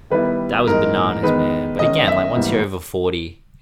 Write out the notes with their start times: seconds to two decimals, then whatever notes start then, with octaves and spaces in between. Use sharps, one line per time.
0.10 D#3 G3 B3 E4 B4
0.67 G#2 E3 G#3 D#4 A#4
1.23 D#3 G#3 B3 D#4 B4
1.79 D#3 G#3 C#4 D#5
2.08 E5
2.36 G#2 E3 G3 A#3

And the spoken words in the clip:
that was Mm. bananas, man. But again, like once you're over forty,